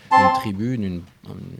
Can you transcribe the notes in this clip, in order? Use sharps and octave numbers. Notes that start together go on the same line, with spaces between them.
C4 A5 C6